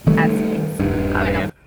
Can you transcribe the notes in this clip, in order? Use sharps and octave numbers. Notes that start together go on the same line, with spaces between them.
D#3 G3 A3
D#1 G2